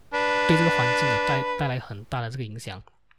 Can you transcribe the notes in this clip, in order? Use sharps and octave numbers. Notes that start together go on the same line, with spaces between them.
D4 B4